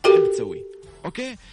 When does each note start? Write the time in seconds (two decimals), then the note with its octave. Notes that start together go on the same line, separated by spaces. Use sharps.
0.04 F#4 G4 A4 A#4 G5